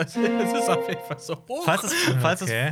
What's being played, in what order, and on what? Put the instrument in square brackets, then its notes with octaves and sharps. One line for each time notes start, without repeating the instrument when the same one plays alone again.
[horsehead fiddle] A#3 [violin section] C4 A#4 F5